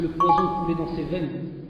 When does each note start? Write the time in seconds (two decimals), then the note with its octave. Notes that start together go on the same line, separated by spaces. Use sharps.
0.20 C#6
0.29 G#5
0.38 D6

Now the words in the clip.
le poison coulait dans ses veines